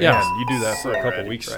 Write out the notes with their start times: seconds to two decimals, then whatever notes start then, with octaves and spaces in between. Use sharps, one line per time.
0.12 B5
0.48 A5
0.73 F5
0.94 E5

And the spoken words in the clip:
Yeah. Man, you do that for a couple ready. weeks Right.